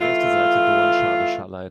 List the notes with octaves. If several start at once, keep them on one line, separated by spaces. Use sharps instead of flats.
E3 A3 F4